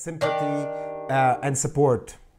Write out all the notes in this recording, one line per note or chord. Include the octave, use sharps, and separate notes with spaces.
D#3 D4 G4 D5